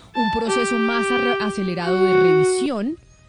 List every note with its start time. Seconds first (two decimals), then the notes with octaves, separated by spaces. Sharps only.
0.15 A5
0.48 G4
1.83 F#4